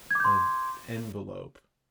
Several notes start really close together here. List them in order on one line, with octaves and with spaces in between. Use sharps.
G#6 D6 G6 C6